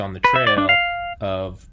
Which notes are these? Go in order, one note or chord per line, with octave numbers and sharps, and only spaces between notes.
B4
E5
D5
D4
F5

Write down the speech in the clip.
on the trail of